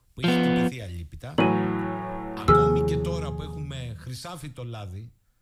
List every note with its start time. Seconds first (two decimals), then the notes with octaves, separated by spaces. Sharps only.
0.24 F3 B3
1.38 A2 E3 F#3 D#7 F#7
2.48 D#2 C3 F3 G#4 E6 F6